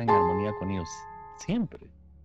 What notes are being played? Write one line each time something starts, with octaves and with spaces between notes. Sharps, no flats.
G#4 A5 C6